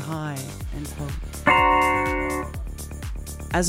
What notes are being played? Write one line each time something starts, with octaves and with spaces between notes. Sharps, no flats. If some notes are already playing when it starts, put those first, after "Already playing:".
D4 F#4 C5 A#5